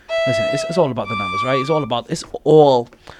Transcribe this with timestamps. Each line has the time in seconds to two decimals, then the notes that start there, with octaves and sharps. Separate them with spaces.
0.10 E5
1.06 D6